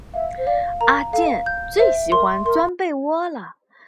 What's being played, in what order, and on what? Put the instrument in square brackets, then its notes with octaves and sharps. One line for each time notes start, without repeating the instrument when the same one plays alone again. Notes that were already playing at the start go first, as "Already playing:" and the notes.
[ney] E5 [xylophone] F5
[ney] C5
[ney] D5 [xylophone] F5
[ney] A#4 [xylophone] A#5
[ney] A4 [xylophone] F5
[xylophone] G6
[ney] C5 [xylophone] E5
[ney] A#4 [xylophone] C6
[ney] A#4 [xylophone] C6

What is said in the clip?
阿健最喜欢钻被窝了，